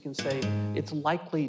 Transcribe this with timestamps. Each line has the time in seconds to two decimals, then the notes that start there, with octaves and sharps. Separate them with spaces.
0.19 A#2
0.30 C#3
0.42 G#2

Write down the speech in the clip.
can say it's likely